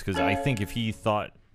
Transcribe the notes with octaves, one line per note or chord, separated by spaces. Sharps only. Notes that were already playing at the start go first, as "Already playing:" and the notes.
C#4 A4 C#5 F5